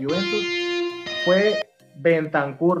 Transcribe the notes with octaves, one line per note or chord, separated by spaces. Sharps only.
F4
D#5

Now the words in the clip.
Juventus fue Bentancur.